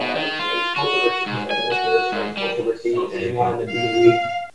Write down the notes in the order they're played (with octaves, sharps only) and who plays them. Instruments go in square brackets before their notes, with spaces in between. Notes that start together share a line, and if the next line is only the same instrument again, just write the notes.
[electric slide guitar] B2
D#3
F4
F#4
G#2
G#5
F#4
G#2
G3
[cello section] F5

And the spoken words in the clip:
I would say. He's coached overseas, like I think Nurse, right? He's coached overseas, and he won the D League.